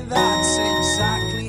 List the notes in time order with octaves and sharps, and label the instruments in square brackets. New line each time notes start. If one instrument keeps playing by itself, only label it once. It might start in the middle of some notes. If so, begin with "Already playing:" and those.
[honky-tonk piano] F#3 [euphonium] D#4 [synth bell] G#5 A#5 C6 [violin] A#6